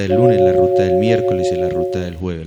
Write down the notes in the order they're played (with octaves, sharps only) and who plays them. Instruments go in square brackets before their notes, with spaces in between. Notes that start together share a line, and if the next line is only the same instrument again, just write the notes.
[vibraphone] F#4 C#5 F5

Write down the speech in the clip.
del lunes, la ruta del miércoles y la ruta del jueves.